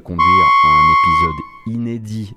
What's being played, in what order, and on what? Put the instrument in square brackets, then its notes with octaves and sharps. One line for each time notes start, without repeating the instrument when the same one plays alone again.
[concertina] C6 C#6